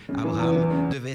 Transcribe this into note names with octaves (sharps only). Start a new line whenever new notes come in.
C#3
E3
E2
E3
C#3